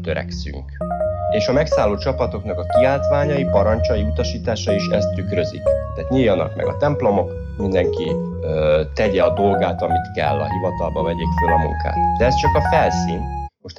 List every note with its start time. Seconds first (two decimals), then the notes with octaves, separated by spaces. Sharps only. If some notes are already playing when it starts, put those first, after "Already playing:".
Already playing: F#2 F3
0.09 F2
0.32 C#2
0.57 C#2
0.81 F3 D#5
0.91 F5
1.00 D#5
1.06 F#2
1.29 F3
1.54 C#2
1.72 C#5
1.78 D#2 D#5
2.02 D#2
2.27 F2
2.50 F2
2.70 F5
2.75 F2 D#5
2.99 F2
3.24 F3
3.48 F2
3.72 D#2
3.97 D#2
4.21 F3
4.45 F#2
4.69 F3 D#5
4.94 F#2
5.18 G#2
5.42 G#2
5.66 C#2 C#5
5.90 C#2
6.15 G#2
6.39 G#2
6.63 F#2 B4
6.87 F#2
7.12 F3
7.36 C#2
7.59 F2 A#4
7.72 A#4
7.84 F2 G#4
7.97 A#4
8.08 F3 B4
8.33 F2
8.57 C#2
8.81 C#2
9.05 F3 B4
9.21 D#5
9.30 F#2
9.37 F5
9.54 F3 F#5
9.78 F2 F#5
9.90 F#5
10.02 G#2
10.26 G#2 G#5
10.51 F3 A#5
10.75 C#2
10.99 F3
11.23 D#2
11.38 A#5
11.47 D#2 G#5
11.72 D#2
11.96 F3
12.21 C#2
12.45 F2 A#5
12.55 G#5
12.65 F2 F#5
12.76 G#5
12.93 F3
13.17 C#2